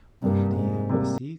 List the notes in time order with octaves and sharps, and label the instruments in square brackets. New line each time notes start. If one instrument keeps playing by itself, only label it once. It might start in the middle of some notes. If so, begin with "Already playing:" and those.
[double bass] G2 [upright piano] C3 G3 A#3
[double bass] G#2
[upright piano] C3 G3 A#3